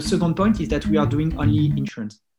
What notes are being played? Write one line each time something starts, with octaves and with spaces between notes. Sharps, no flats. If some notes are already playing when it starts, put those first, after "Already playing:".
A3
E1
A1
A3
E4
G#3
A#2
E4
C4
A2
D3
G#3